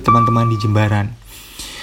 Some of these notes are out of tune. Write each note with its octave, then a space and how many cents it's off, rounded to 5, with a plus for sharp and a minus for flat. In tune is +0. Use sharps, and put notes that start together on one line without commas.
D6 -15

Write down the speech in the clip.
teman-teman di Jimbaran.